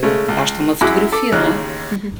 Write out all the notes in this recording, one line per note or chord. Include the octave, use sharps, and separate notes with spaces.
C#3 G#3 A3
C#2
F#2 E4 F#4 G#4 D6 F#6
A4 D6
A1 D#2 C#3 D#4 F6 F#6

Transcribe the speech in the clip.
basta uma fotografia, não é? Uhum.